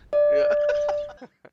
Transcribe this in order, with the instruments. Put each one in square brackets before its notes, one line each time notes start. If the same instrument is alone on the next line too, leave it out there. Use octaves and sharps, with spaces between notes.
[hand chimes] D5